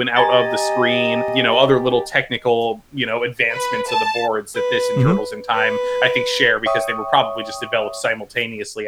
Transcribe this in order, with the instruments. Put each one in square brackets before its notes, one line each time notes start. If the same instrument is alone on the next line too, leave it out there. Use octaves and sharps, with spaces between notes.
[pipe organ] G4 [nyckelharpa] D#5 [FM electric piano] G#5 A#5 A6
[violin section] B4
A5
[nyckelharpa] B4
B4
[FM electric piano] C#5 E5 G5 C#6 D#6